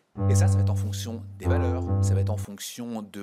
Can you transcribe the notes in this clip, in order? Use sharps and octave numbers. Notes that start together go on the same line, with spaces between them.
G2
F2
G2